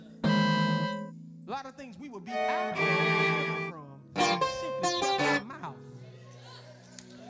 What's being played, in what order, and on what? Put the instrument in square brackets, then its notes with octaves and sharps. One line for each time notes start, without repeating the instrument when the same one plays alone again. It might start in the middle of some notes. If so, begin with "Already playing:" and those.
[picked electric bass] D#3 E3 A#3 [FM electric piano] G#3 C#5 [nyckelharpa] C5 B5
[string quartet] A3 D#5 F#5
[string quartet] D#3 A3 G#6 [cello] E3 G4
[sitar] G2 A#3 F4
C5
F4
G4
C#3 B3